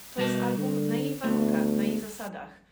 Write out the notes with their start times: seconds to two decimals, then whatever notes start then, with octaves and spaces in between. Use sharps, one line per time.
0.18 B2 G3 A#4 A5
0.58 D3
1.24 D2 A3 B3